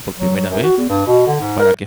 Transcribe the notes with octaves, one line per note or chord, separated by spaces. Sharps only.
F#3
F#3
F#2
F#4
E2
G2
B2
D3
G#2
A#4